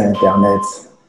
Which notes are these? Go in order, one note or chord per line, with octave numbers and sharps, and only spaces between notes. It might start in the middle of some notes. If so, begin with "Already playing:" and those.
C6